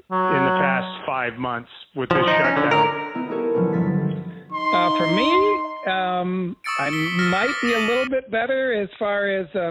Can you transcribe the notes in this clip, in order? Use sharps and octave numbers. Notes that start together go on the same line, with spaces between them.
F#3
F3
D#4
C#4
D3
A#4
B3 D#4 E4
D#4 E4 G4 A4 A#4 C#5
F3 F#3 B3 C#4 D4 B4
G1 F3 D#4 C#5 A6 B6
D#4 C6
C#6 D#6 E6 A6 C#7 D7
B6 G7
E6 F6 A6 A#6
D6 A6 A#6
D#6 A6 D#7 F#7